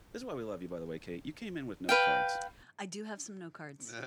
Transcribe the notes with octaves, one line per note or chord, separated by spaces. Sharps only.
B4 F5 G5